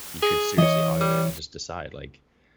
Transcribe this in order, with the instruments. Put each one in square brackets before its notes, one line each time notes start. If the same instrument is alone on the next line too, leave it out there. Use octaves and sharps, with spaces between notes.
[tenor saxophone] G#4
[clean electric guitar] E3 C#5 [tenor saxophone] D#5
[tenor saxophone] G3